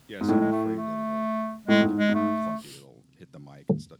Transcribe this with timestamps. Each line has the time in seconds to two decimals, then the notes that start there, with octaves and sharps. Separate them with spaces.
0.21 G#2
0.28 A2 G#3
0.40 G#3
0.52 A3
0.76 A3
1.68 A2 G#3
1.81 G#2
1.99 G#3
2.09 G#2
2.14 A3